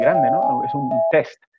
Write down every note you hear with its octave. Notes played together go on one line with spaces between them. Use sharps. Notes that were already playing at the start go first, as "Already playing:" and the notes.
Already playing: C#5 D#5 E5
G5
G#5
E5